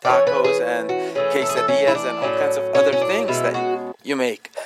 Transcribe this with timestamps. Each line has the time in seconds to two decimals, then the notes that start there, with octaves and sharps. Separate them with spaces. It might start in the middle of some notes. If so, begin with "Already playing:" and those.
0.05 D5
0.09 E3 A3 C#4 C#5
0.27 B4
0.44 G#4
0.89 F#4
1.15 E3 A3 C#4 G#4
1.42 A4
1.49 G#4
1.57 A4
1.68 C#4
1.87 E4
1.95 D4
2.22 A2 F#3 C#4
2.75 C#4
2.93 C#4
3.01 D4
3.28 B2 G#3 C#4 E4
3.54 F#4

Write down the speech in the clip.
tacos and quesadillas and all kinds of other things that you, you make.